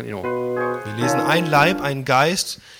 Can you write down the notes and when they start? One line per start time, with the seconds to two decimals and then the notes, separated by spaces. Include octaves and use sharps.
0.24 B2 B4 C6
0.56 G#4 C5 C#6
1.01 D#3 C#4 F4 A4
1.56 G2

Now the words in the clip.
and in all. Wir lesen ein Leib, ein Geist,